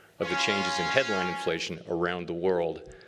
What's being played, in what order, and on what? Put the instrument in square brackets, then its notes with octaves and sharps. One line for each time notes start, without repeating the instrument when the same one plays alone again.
[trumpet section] C#4 F4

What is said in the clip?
of the changes in headline inflation around the world.